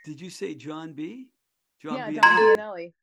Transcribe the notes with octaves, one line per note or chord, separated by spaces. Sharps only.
A#5 C6 G#6
A4